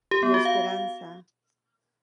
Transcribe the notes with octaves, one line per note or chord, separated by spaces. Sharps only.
G4
B3
F#4
F5